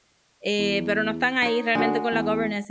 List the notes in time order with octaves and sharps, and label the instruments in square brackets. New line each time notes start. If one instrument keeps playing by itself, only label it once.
[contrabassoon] E2
[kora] D#4 C#5
[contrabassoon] D3 [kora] G#3 F#4
[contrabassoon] E2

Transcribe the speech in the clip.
eh, pero no están ahí realmente con la governess.